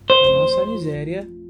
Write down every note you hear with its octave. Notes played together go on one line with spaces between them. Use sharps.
C5